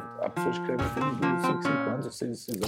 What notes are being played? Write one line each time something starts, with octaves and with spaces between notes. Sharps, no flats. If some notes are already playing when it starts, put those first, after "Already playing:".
Already playing: A#2
F3
A#2 C#4
A#3
C4
F3 A#3
C4
A#2 C#4